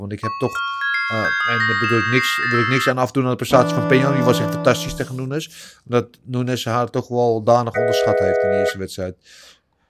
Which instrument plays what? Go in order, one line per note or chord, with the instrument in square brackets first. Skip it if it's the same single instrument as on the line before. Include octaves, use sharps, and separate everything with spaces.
[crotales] C#6
F6
G#6
C7
G6
D#6
A#6
E7
C7
A6
E6
[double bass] E3 D4
[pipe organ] G#4 B4 D#5 E5 F#5